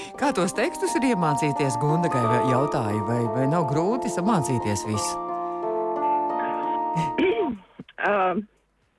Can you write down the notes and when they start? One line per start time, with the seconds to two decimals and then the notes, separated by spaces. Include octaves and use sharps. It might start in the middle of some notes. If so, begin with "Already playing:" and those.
Already playing: G3
0.14 D6
0.20 C4 C6
0.54 D#4
0.87 A#3 A#5
1.21 A#3
1.56 D4
1.89 F4
2.11 D#6
2.23 A3 D6
2.47 D6
2.57 D#4 D#6
2.90 D#4 D6
3.25 A3
3.58 F3
3.92 F3
4.26 A#3 D#6
4.50 A#5
4.60 D#4 C6
4.84 C6
4.94 F3 D6
5.28 F4
5.62 A3
5.96 D4
6.29 A#3 D#5
6.63 D#4
6.97 D#4
7.31 A#3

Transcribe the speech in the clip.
Kā tos tekstus ir iemācīties Gundagai, vai jautāju, vai, vai nav grūti samācīties visu? Uh,